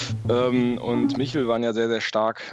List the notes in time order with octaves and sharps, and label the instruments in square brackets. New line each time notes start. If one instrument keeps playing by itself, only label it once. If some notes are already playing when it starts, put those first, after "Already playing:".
Already playing: [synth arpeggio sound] B2 C#4
A2
A2
C#3
C#3
B2
B2
D4
B2 C#4
B2
B2